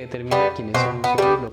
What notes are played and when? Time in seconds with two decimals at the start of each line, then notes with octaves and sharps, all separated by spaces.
0.31 G3 B3
0.74 B2 C4
1.04 B3
1.18 G3 B3